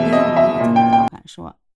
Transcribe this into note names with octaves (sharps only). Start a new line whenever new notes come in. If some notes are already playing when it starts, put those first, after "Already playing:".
Already playing: E2 B2 E5
D#5
E5
A#2
G5
G5